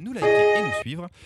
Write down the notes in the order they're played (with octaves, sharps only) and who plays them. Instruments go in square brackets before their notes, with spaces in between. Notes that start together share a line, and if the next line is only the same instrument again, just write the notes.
[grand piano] G#4 [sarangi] D#5